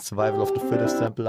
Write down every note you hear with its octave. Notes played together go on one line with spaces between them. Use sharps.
G4
G4
C4
D4
E4